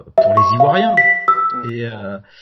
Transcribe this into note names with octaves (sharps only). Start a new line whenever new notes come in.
E5
C#6
F5
B6
E6